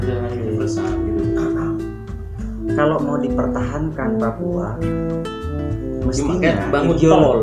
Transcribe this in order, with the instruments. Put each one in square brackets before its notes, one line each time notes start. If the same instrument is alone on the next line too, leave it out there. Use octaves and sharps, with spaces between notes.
[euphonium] E4
E4
B3
A3
F3
E3
D3
C3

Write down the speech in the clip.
Dengan universal gitu. Kalau mau dipertahankan Papua? Mestinya Bangun ideolo- tol.